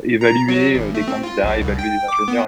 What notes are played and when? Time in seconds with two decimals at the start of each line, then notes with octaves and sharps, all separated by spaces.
0.21 A#5
0.48 F#3
0.75 G#1
0.95 A3
1.08 C4
1.23 F4
1.44 A#1
1.61 C2
1.79 G5
2.08 D6
2.28 B3